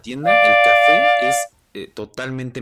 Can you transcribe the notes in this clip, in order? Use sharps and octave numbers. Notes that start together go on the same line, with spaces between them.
D5 F5